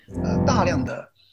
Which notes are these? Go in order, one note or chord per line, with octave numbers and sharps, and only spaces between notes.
G1 F2 C3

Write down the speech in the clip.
呃，大量的